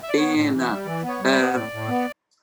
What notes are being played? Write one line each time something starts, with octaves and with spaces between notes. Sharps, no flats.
E5
D5
B3 C#5
A2
E3
E5
G3
E3 D5
B3
C#5
G3
D5
B3
A2 D5
A2
B3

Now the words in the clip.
pena. É,